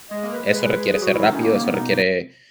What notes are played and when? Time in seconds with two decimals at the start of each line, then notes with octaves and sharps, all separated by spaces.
0.10 G#3 D#5
0.23 A#3
0.31 B4
0.51 G#3 B4
0.92 F#3 G#4
1.02 F#3 F#4
1.12 E3 E4
1.23 D#3 D#4
1.33 D#3 C#4
1.43 A#3
1.53 C#3 A#3
1.64 B3
1.74 B2 D#4